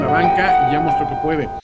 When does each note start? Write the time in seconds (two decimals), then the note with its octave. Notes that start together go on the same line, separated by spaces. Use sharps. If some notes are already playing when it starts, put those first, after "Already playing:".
Already playing: A2 F#3 A3 D#5
0.08 F#5
0.24 G5
0.48 F#5
0.73 F#5
0.88 G5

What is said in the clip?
la banca y ya mostró que puede,